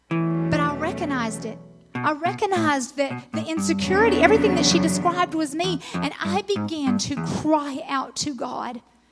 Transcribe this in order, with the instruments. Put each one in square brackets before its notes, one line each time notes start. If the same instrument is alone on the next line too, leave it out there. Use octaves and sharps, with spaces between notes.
[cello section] E2 B2 F#3 A3 C#4 [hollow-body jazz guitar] E3
[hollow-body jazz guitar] B2
B2
A2
B2
A2
G2
[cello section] E2 C#3 F#3 B3 D4
[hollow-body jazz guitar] F#2
E2
F2
G2
G#2
G2
E2